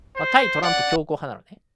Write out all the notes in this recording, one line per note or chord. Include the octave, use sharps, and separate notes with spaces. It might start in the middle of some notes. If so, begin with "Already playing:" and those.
C5
D5 F#5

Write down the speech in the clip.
まあ、対トランプ強硬派なのね。